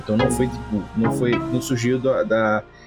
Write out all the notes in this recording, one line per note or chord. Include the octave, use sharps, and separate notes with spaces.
C2 A#2 F#3 B3 G#4 G#5
C#3 E3 G#3
E4 E5